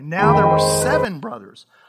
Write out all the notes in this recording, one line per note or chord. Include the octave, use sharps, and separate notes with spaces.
F2 D#3 G#3 G5 B5
D#5 G5
C5
C5
B4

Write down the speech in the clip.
Now there were seven brothers